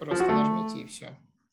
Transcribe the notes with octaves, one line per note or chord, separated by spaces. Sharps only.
F3
F#4
A3